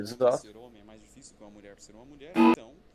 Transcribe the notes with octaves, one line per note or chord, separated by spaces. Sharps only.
F#2 A#3 E4 G#4 A5